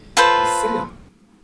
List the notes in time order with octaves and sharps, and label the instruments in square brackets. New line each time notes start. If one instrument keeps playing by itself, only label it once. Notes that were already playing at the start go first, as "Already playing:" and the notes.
[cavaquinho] F4 A4 B4 C5